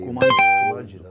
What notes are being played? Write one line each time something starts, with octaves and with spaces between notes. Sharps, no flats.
C5
C6
G5